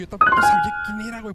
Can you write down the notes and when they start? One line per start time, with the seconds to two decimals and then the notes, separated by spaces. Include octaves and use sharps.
0.21 D#6
0.26 F#6
0.32 C6
0.37 F6
0.43 G#5